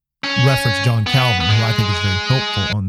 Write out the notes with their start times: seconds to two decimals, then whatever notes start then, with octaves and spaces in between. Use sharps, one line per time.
0.24 C#4
1.07 B3
1.40 B3
1.49 G#3